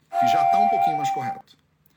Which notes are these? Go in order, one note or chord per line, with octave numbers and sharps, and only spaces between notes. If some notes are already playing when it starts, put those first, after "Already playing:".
F5 G5